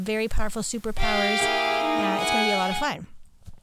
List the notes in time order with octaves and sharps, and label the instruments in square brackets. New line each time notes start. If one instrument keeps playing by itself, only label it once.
[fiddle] G4 F5
[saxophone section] A#3 E4 G#4
[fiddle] D#4
F#5 G#5